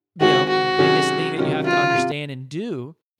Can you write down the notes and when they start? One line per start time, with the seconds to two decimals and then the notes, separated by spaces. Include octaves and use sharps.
0.21 D#3 G#3 C4 F4 F#4 G#4
0.49 F#4
0.79 C3 D#3 F#3 C#4 G#4
1.36 C3 D#3 F#3 C#4 F4
1.66 F4
1.95 C3